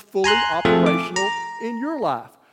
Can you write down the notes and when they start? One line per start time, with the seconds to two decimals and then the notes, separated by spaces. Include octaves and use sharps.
0.24 G#5 A#5 C6 F#6
0.65 F3 A3 C4 G#4 A4
0.86 D6
1.16 A#5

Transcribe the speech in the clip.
fully operational in your life